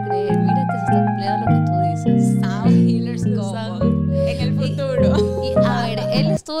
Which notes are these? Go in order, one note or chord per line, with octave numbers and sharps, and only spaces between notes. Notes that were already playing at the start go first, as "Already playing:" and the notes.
Already playing: A#2 G#3 G#4 G5
G5
A#2 F3 G#3 G#5
G5
F5
A#2 G#3 G5
G#5
G5
G#2 D#3 A#3 F5
C3 G3 A#3
A#2 F3 A#3
A#2 G#3
F2 D#3 G3 A#3 C#5
G#2 D#3 G#3
F2 C3 G3 A#3 C5
G#4
G#4
C3 G3 A#3 D#5
D#3 G#3